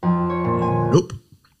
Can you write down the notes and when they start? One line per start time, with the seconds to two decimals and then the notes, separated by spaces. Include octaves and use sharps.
0.03 F2
0.30 C#5
0.45 A#2
0.62 G#5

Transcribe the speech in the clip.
nope.